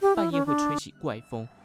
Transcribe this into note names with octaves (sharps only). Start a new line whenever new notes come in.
G4
E4
C#4
D4